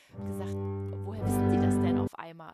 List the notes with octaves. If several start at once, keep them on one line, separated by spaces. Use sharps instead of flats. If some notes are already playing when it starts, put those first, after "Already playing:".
G2
G1 G#2 D3 G3 B3